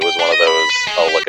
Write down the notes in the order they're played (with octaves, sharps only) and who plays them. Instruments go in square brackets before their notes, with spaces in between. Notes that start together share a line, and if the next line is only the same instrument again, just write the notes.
[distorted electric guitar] G5
D4
D#5
B5
B4
G#3
G4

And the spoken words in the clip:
was one of those. Oh, look